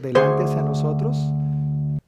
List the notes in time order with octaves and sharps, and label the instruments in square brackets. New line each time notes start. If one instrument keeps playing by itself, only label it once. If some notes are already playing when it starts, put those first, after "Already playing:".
[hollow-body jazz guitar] D2 G#4 C5 C6